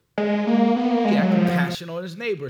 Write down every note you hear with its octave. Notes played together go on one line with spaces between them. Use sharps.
G#3
A#3
B3
A#3
G#3
F#3
F3